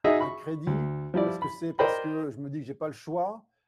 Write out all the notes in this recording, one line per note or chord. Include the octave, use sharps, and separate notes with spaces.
D#4 F#4 G#4 D#5 E5
B5 C#6
D2
F3 G3 E4 D5
B5
A#4 C5 D5 D#5 G5 B5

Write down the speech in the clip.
un crédit? Est-ce que c'est parce que je me dis que j'ai pas le choix